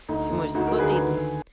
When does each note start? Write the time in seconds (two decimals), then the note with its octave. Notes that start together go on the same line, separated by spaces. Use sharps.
0.08 D2 D#4
0.32 D2
0.55 D2 D#4 F#4
0.67 F#4 A#4
0.79 D3 G#4 B4
0.90 G#4 B4
1.03 D#3